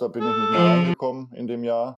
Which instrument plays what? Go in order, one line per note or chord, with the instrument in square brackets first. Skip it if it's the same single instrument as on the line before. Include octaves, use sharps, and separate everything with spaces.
[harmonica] A4
[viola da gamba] F3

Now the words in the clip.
Da bin ich nicht mehr reingekommen in dem Jahr.